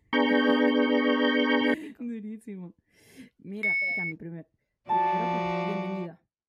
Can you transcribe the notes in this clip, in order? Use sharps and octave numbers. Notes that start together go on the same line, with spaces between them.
B3 D4 G#4 A#5 C#6 G6
C#7
F3 F#4 D5 A5